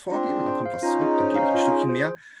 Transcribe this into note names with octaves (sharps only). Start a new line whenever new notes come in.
C4 D4 F4
G#4
C5
F5
C#4 D#4 F4
G#4
C5
F5
F4
G#4
C5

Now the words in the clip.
vorgebe, dann kommt was zurück, dann gebe ich ein Stückchen mehr.